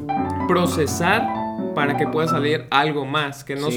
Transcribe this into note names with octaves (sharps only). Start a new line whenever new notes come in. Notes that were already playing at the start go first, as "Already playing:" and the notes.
Already playing: D3
G5
F#2
A5
F#2 B5
C#6
F#2
D6
A2 F#5
F#5
A2
G5
B5
A2 A5
F#3
B2 B5
G5
B2 D6
D6
B2 E6
D6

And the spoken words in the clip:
procesar para que pueda salir algo más, que no Sí.